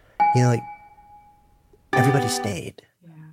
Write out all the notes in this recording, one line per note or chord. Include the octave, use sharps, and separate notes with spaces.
G#5
B3 G4 A6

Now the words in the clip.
you know, like everybody stayed.